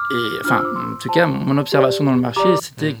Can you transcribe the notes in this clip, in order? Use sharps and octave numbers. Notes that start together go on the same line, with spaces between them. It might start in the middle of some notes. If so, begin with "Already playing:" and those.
Already playing: D6 F6
D4 F4 C5 F6
E6
D6
C6 E6
F4 C5 A5 C6
G4 D5
G4 D5 A#5 D6